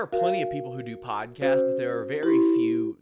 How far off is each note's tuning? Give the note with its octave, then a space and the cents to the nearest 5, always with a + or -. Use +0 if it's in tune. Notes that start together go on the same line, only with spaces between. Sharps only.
F#4 +0 A#4 +0 F5 -25
C#4 -10 F#4 +5 C5 +0
E4 +0 G4 -20